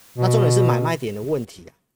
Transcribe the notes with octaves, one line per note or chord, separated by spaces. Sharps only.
B2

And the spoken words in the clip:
那重点是买卖点的问题啊，